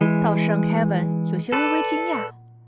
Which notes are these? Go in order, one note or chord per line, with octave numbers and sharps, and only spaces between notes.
E3 G#3
A4 B4 D5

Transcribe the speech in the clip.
倒是让 Kevin 有些微微惊讶，